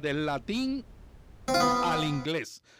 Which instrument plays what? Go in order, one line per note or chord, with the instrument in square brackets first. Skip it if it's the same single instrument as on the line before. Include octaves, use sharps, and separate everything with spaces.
[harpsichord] C4
F4
B3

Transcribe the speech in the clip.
del latín al inglés,